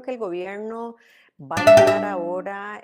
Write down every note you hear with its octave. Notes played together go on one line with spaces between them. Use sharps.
D4
E5
G4
E5